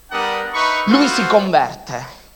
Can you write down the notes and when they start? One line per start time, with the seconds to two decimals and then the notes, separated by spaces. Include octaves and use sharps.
0.11 G3 B3 D4 A#4 F#5 D#6
0.54 D#4 B4 E5 B5 C#6
0.89 B3 F4 F#4 A4 C5